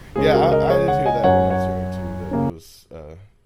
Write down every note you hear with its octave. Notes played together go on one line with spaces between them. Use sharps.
C#2 C#3 G#3 C#4 G#4
F#4 A#4
A#4 D#5
G#4 C#5
C#5 F#5
D#5 G#5
F#2 F#3 C#4 C#5 F#5
C#5 F#5
C#3 A#3 C#4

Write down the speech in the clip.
Yeah, I, I did hear that when I was younger too. That it was uh,